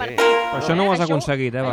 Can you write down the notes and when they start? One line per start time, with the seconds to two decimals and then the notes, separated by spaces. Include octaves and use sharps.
0.18 A#3 F4 A#4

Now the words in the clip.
partit. Però això no ho has Això- aconseguit, eh, Això?